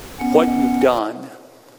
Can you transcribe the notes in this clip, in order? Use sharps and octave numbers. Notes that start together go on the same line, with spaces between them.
B3 C#4 F#5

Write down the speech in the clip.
what you've done,